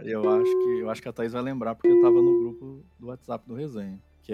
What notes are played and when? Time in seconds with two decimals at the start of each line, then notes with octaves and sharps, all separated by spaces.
0.24 F#4
1.84 F4